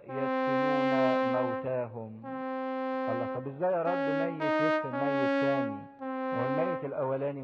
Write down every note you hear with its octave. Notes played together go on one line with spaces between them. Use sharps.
C4
C4
C#4
D#4
C#4
C4